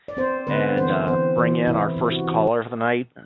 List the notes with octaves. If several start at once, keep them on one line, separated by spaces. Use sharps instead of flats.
D5
C4 C5
D3 B3 B4
E3 C4 C5
E3 C4 C5
E3
C3 E4
C3
F#4
E3